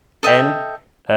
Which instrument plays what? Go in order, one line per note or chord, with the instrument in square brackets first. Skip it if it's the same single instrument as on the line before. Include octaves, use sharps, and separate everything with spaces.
[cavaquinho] A4 D#5 E5 G5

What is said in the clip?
en